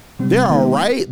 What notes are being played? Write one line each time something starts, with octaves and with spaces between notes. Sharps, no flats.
C3 G3 C4
D#3 G#3 B3 D#4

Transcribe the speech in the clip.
they're all right.